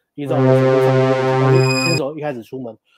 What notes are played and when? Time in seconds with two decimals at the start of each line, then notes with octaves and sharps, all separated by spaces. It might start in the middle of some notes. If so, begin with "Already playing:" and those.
0.25 C3
1.50 D#7